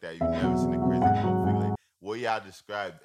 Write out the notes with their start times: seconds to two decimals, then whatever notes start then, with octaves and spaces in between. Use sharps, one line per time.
0.21 E2 E5
0.41 B2 F#3
0.62 E2
0.81 B2 F#3
1.02 G#2 F#5
1.23 F#3
1.44 G#2